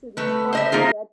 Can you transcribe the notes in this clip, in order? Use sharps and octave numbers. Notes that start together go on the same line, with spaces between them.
A3 B4
C5 D#5 E5
A#3 D#4 F4 G#4